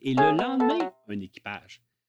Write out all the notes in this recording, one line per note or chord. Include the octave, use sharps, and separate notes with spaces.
A3 C#4 G#4
B3
B3 A4
A3
F#3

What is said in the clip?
et le lendemain, un équipage.